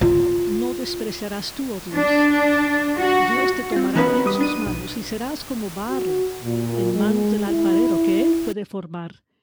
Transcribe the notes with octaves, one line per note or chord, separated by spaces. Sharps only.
F4
D4
F#4
C4 F4
E3 B3 C#4 D#4 F#4 B4
G3 D#6
D4 D#7
B1
F#4
A#2
G#3
E4